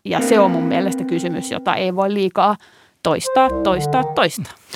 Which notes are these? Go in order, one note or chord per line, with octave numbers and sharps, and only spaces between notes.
C4 A#4 B4
C5
C2
D3
D#3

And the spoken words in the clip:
Ja se on mun mielestä kysymys, jota ei voi liikaa toistaa, toistaa, toistaa.